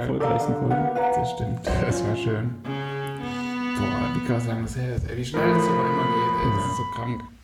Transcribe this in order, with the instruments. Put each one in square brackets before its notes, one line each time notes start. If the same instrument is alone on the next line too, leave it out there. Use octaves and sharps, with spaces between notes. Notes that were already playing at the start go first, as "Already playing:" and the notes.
[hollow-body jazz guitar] G4 A4 A#4 D5 D#5 F5
D3
A#3 B3 G4 B4 F#5
B4 F5 F#5 A#5
F#3 C5 D#5
C#4 F4
[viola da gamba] C#3
B3
[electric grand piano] A2 F3 A#4 [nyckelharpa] B5